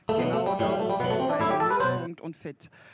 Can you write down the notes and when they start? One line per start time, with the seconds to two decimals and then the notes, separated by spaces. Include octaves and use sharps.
0.09 A3
0.19 B2 B3
0.22 F#3
0.33 A3
0.46 G3
0.59 A2 F#3 G3
0.69 G3
0.80 A3
0.90 G3
1.00 B2 B3
1.04 F#3
1.11 A3
1.20 C4
1.30 D4
1.40 A2 F#3 E4
1.51 G4
1.60 A4
1.70 B4
1.80 F#3 C5
1.84 B2